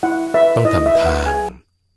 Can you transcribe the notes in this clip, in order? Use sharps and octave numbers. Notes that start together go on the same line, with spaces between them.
E4 F#5
B4 E5
E4 D#5
E5
B4
F#5
G#4 G#5